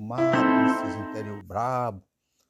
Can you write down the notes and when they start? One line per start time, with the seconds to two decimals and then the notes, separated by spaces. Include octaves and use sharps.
0.18 E4
0.33 C4 D#4 E4 A4 C5